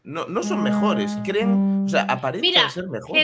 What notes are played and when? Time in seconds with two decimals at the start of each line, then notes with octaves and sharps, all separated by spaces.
0.42 G#3
1.41 G3